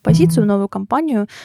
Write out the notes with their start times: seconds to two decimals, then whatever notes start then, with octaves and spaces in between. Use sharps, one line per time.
0.09 E3